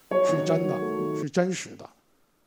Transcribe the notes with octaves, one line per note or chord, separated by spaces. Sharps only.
F#3 C#5
D#3
F#3
F#3
A3
D#3